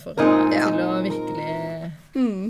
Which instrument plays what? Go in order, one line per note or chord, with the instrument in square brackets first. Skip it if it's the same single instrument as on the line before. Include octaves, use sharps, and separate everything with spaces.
[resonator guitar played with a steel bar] A#2 G#3 C4 D#4 A#4
A#4